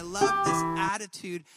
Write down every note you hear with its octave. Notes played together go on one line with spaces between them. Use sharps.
G4
E3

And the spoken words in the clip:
love this attitude